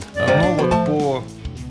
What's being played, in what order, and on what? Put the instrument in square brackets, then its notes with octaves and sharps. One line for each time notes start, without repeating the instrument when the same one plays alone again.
[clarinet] D5
[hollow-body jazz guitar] G#2 C3 F3
D4
[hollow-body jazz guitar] B2 [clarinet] F3
[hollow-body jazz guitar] A3 A5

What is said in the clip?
Но вот по